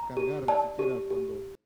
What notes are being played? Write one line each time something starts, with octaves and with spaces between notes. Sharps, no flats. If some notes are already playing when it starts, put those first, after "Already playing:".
Already playing: A#5
G4
D5 A5
G4
G4